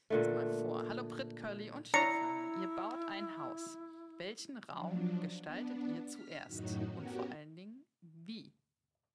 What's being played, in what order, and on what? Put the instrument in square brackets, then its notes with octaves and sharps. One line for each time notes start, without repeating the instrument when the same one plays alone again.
[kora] A#2 D3 A3
[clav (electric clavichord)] D4 C#5 [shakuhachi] E4 [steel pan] A#5 [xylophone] C#7
[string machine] F3 F#3 D4
B3 D4
F6 B6
F#2 A2 D#3 F#3 D#4 F#4
B3 C#4 F#4 G4 A#4